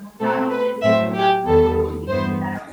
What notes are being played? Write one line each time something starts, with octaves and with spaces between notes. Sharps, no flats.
B2 A3 C4 A4
B4
A2 F#3 A3 C4 E5
G4
E2 D#3 G3 B3 A4
G2 E3 B3 C5